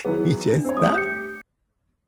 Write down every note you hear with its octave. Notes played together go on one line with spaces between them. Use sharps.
E3 F#3 B3 G#4
D4
C4 C#5
G3 A3 D#6
G4 G6 C#7